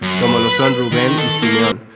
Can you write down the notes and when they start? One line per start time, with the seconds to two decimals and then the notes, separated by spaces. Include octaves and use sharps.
0.02 F#2
0.23 B4
0.91 D#3
1.18 A4
1.42 A#3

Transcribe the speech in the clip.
como lo son Rubén y Simeón.